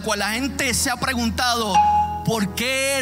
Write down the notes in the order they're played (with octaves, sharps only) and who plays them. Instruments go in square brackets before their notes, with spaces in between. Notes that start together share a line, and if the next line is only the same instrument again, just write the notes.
[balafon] G#5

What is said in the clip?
cual la gente se ha preguntado, ¿por qué